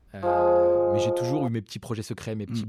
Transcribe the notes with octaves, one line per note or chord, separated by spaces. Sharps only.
F3 G#3